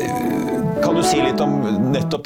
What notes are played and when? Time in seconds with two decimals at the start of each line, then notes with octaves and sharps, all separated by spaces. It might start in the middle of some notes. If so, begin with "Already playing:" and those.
Already playing: B3
0.24 A3
0.76 A3 D4
0.90 E4
1.03 F#4
1.16 E4
1.29 G#3
1.82 E3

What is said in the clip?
Kan du si litt om nettopp